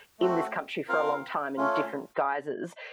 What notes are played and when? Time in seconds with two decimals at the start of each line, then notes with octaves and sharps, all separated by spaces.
0.20 A3 C4 F#4
0.89 C4 F4 A#4 F5
1.57 A3 C#4 F4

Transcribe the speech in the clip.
in this country for a long time in different guises,